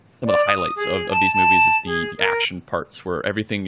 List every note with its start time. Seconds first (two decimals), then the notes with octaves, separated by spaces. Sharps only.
0.24 D5
0.46 D#6
0.75 G#4
1.10 A5
1.32 A5
1.84 G#4
2.17 A#4